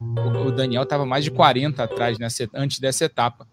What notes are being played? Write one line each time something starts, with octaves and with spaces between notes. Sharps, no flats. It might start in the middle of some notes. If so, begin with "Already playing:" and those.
Already playing: A#2
A#4 C#5
G4 B4
B2
C#5
G4 B4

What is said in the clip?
o, o Daniel estava mais de 40 atrás nessa, antes dessa etapa.